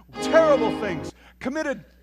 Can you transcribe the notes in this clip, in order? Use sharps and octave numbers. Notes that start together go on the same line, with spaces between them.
D#2 D#3 C4 G#4
G#4
F2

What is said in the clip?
terrible things, committed